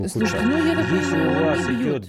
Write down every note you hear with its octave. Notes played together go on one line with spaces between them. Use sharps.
F#2 F3 F#4 G#5 A#5 F6